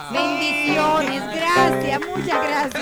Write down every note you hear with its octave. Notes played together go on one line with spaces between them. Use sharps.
E4 F4
D3 G3 F#4
C3 G3 C4 G5
C#2
A4 B4 C5 D#5 G5